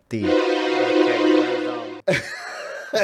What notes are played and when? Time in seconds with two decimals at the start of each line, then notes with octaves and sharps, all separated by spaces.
0.19 D#4 F4 F#4 B4 C5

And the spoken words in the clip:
ti. Okay, well done.